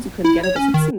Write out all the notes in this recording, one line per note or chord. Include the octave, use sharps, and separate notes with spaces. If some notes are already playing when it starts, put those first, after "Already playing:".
E4
C#5
C#4
D#3